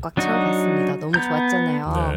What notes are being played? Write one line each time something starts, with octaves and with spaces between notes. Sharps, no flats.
F#3 D4 D#4 F#4
B3 A#5 G6